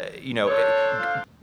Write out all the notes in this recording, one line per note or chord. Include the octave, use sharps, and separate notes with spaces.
D4 A4 C5 C#5
F4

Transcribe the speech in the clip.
you know.